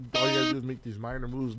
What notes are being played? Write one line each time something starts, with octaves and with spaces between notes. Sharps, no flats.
D#4